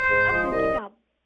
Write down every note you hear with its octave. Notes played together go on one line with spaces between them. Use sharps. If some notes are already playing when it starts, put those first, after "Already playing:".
Already playing: C5
G#2
F3 G#3
C2 D#5